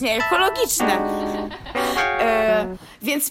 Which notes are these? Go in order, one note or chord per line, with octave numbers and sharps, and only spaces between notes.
E5 A5 B5
G#3 D4 D#4 F#4 G4
B3 C#4 F#4 G4
F#4 G#4 C#5 F5 G5 C#6
F#3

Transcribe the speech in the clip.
nieekologiczne. Więc